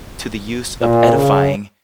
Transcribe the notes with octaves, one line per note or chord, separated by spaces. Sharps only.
A#2
C#3